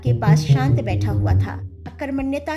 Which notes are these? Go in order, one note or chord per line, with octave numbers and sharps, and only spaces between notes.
A#2
D#3
C#3
A#2
G#2
G#2
F#2